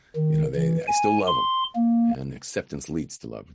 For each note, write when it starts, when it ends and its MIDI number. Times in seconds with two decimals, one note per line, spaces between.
0.16 0.43 51
0.55 0.77 52
0.88 1.19 80
1.27 1.64 84
1.76 2.11 58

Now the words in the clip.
you know they i still love him. And acceptance leads to love.